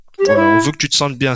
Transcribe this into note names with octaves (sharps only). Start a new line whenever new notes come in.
G4
C#5
E4